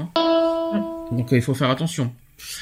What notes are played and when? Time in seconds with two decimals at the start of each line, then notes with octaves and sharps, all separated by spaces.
0.16 E4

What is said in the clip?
Hein. Donc, euh, il faut faire attention.